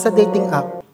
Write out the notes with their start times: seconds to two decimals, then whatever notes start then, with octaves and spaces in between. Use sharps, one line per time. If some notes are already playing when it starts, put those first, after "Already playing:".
Already playing: F#3
0.12 F3
0.32 A#3 D4
0.51 F3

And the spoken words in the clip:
sa dating app